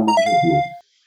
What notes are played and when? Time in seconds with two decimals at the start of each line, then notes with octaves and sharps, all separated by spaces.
0.08 A#5
0.17 E5
0.26 F5